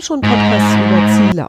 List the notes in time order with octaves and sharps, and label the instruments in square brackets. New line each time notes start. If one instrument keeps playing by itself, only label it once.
[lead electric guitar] G#2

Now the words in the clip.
schon Podcasts über Ziele